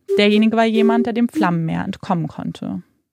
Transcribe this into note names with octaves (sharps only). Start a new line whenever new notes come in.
G4
G#4
G4
D#4